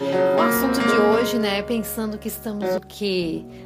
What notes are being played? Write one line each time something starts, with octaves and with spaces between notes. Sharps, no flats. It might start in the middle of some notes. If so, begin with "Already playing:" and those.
Already playing: C#3 F3
F#3
A#3
C4
A#3
G#3
G#3
F#3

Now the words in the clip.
O assunto de hoje, né, pensando que estamos o quê?